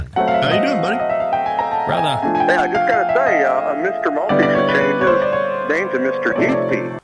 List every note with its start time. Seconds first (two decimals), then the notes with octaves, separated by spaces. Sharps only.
0.16 F#3 A3 C4 F#5
0.28 F5
0.34 E5
0.51 D#5
1.00 D#5
1.10 E5
1.20 F5
1.33 G5
1.46 G#5
1.59 A#5
1.71 A5
1.92 G5
1.97 G#5
2.22 F3 A3 D4 G#5
2.35 G#5
2.40 G5
2.58 F#5
2.75 F5
2.92 F5
3.09 E5
3.26 D#5
4.29 D3 G3 B3 E4 D5
4.43 D5
4.55 C#5
4.68 B4
4.81 B4
5.01 C#5
5.07 C5
5.22 D5
5.33 C#5
6.30 C#5
6.36 C3 F3 A3 C4 D#4 D5
6.49 D5
6.53 C#5
6.70 C5